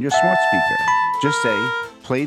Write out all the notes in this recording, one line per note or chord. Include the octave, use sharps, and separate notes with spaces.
E5 F#5 A5
B5
A#4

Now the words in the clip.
your smart speaker. Just say, play